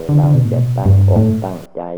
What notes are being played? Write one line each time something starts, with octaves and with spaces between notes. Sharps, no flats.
D3
D3
B2
A2
B2
G2
A2